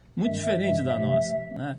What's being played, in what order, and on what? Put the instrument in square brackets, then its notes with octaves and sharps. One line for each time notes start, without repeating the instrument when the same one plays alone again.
[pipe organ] G2 D#3 G#3 E5
G2 E3 G#3
C3 F3 A3 E5